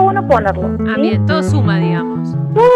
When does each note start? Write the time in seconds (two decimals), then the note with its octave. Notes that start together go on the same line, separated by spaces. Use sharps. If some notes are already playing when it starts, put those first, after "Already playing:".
Already playing: A2
0.11 C#4
0.28 E2
0.45 E2
0.62 A3
0.79 A3
0.97 A3
1.13 G#2
1.30 F#3
1.48 G#2
1.65 E3
1.82 A4
1.99 B3
2.15 E3
2.33 C#3
2.49 E3